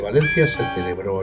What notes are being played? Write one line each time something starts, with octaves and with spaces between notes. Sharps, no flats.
G#6 D7
C#4 G5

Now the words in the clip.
Valencia se celebró